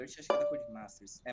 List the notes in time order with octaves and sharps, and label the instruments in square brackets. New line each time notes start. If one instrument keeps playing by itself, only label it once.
[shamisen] D5